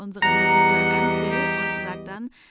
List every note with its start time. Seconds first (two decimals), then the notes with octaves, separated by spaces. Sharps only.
0.22 E2 G3 D#5 F#5 A#5
1.31 G4